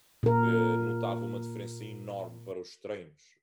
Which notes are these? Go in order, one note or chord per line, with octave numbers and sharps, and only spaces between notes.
A#2 A#4